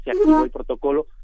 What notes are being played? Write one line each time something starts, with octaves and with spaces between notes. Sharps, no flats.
F#4
G#4
D#4